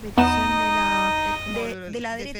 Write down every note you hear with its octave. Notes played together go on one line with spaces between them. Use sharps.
E2 B3 D#4 D#5 E7